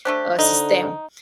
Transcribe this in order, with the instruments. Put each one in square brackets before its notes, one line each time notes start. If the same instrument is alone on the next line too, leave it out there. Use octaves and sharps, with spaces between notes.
[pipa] A3 D4 G4 [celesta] C5 F#6
[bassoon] D3 [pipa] D#4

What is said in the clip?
uh, sistem.